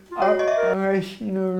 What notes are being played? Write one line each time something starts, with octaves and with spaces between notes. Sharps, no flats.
F4
F#4 C#5
D#5
E5
A#4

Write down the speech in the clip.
abrechne,